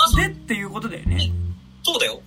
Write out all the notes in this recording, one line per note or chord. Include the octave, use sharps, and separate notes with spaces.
D#3
F2